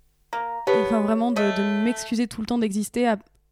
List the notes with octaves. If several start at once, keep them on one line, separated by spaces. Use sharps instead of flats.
A#3 A#5
B3 G4 B4 C#5 A5
A3 D#5